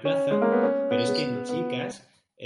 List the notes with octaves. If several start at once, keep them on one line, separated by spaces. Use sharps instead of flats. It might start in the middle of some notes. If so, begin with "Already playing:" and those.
C#4
G#3
A#3
B3
C#4
B3
B3